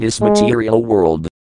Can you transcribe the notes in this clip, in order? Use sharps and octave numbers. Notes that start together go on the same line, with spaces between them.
G#3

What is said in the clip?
this material world.